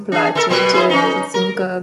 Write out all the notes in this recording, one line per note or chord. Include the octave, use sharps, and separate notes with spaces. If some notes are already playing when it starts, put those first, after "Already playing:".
D4 G#4
E3 A4 A#4
B2 F#3 B4
E4 G#4 C5
C#4 D#4
A#4